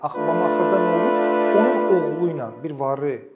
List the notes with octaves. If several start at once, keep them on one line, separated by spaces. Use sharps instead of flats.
A3 D4 F4 B4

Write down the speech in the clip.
Amma axırda nə olur? Onun oğlu ilə bir varlı